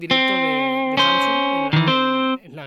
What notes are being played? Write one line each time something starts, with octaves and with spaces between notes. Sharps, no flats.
C4
C#4 C5
D#3 E3
C4 C5